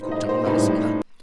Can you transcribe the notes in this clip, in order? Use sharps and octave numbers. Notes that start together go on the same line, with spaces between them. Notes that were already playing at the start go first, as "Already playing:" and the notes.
Already playing: A2 G3 D#4 B4 C5
D#5
C5
A2 G3 D#4 B4